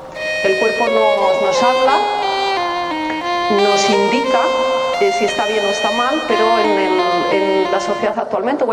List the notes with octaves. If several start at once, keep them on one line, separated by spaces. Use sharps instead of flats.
D#5
C#5
C#5
C5
G#4
G4
F4
D#4
F4
G4
A#4
C5
F5
D#5
F4
D#4
F4
D#4
F4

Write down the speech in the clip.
El cuerpo nos, nos habla, nos indica eh, si está bien o está mal, pero en, el, en, la sociedad actualmente o